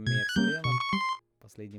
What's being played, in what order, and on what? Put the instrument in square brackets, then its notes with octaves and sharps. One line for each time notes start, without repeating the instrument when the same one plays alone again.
[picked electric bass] B2 [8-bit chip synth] G#6
[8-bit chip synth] F#6
[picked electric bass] G3 A#3 C#4 [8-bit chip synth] G6
[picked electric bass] B2 [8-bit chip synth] C#6
[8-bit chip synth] C#6
[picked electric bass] G3 [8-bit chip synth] C6